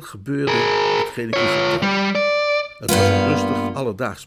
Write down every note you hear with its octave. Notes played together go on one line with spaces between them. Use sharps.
G#4 A#4
F4 C#5
G3
D5
G2 A#3 B3 F4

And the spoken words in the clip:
gebeurde hetgeen ik u vertel. Het was een rustig, alledaags